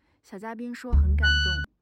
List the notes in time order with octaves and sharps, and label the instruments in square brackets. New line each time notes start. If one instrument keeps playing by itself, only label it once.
[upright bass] D2
[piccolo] F#6